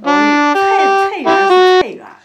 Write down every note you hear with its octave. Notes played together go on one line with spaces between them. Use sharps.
D4
G4
G4
E4 G4
F#4